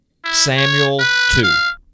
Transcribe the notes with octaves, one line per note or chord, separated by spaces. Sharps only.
E4
C#5
B4
F5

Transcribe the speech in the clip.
Samuel 2.